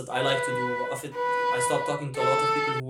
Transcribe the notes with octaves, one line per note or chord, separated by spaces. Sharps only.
B4
B4
A4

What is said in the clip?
that I like to do وقفت I stopped talking to a lot of people who